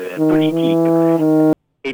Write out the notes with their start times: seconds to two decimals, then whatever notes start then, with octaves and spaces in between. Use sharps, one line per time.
0.17 D#3
0.52 E3
1.19 D#3